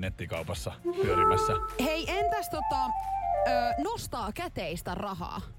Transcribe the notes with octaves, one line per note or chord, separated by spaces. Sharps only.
F4
G4
A4
F5
G5
A5
A5
G5
G5
F5
D5
F5